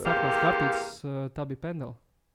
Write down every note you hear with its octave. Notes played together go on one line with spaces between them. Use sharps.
E2 C3 A#3 G4 F5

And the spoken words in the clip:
sarkanās kartītes, uh, tā bija pendela.